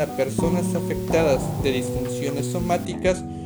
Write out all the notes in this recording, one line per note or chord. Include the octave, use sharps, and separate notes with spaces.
F#3
A#1
G1
B2